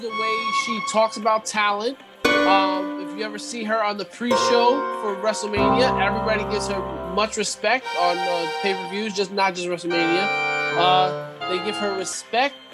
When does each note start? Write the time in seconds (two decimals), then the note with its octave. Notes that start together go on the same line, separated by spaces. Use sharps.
0.11 C#6
2.25 D4 B4 C#6
4.31 A#3 F#4 A#4 C5
5.56 C2 G3 C4 E6
7.84 A#4 G5
9.90 D3 C4 A#4 D5 F#5 G5
10.72 D3
11.41 A2 G#4 F5